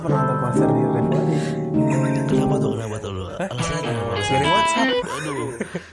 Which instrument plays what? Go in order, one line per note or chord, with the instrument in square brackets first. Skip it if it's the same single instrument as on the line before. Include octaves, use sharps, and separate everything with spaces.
[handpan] D3 G3 E4 A4 C5
B2 D#3 A3 C#4 D#4 G4
D#3 F#3 A#3
C#3 A3 D#4
C#3 C5
D3 G#3 C4 G4
[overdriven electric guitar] E3
A#2
G#4
E4
C4
B4